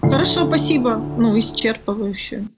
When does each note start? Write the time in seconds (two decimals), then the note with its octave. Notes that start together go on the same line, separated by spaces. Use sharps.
0.03 D2 A2 D3 F3 C7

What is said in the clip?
Хорошо, спасибо. Ну, исчерпывающе.